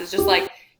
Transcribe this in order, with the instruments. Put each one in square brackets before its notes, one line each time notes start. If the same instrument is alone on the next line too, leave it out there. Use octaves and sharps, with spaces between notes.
[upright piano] G4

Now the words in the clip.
It's just like